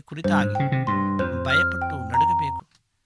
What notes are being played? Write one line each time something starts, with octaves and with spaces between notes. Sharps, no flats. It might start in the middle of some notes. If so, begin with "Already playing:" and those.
G2 C5
G#2
C#3 G5
C3
G2 C6
F2 C5
F6
G5
A#5